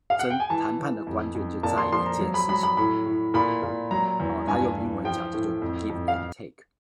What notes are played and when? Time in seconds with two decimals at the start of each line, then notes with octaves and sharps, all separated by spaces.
0.10 F5
0.19 F#5
0.30 G5
0.40 G#5
0.50 E3 A5
0.79 E3
1.07 F2
1.35 F2
1.63 A#2 A5
1.78 C6
1.92 F3 C6
2.06 A#5
2.21 F#3
2.34 B5
2.49 F#3 B5
2.63 B5
2.77 A2 B5
3.06 A2
3.34 A#2 B5
3.62 A#2
3.91 F#3 A#5
4.20 E2
4.47 G2 G#5
4.76 E3
5.04 F3 G5
5.33 A2
5.62 F2
5.89 F2
6.08 F5